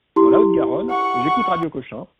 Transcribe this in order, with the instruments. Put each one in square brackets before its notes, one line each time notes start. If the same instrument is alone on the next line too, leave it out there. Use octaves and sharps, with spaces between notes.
[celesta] E4 G4 C6
[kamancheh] F#5 C#6